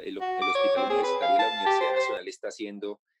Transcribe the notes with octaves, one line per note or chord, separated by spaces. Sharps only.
F#4
D6
C#5
C4
G#4
B4
F5
A5
G4
C5
C5